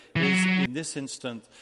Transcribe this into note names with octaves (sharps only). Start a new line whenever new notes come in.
E3
F#3